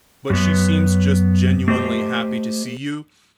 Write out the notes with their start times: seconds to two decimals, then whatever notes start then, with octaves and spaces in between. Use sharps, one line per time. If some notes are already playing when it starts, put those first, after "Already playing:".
0.30 F#2 B3
1.68 A3 G4 C5 D#5